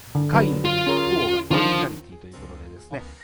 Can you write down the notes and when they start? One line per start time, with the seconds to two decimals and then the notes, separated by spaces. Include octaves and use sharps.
0.15 D3
0.33 D3 F#3 B4
0.65 F4
0.87 C#4 G#4 A#4
1.51 D#3 D4 F4 C5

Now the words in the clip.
カインドネス、O がオリジナリティということでですね、